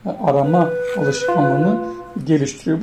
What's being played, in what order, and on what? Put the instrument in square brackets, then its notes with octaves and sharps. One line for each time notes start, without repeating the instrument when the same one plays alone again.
[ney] G5
B4
[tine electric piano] F4